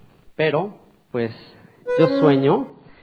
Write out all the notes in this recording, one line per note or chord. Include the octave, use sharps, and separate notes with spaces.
B4
C5
C#4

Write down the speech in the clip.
pero pues yo sueño